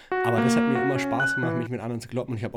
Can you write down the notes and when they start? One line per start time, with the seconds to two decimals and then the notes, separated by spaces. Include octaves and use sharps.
0.12 F#4
0.38 A#3
0.75 F#4
0.95 C#4
1.20 F#6
1.43 E3